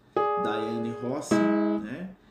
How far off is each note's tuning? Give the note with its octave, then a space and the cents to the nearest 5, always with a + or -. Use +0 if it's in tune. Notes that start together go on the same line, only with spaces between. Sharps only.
G#4 +0 D5 +0
G#3 +0 E4 -35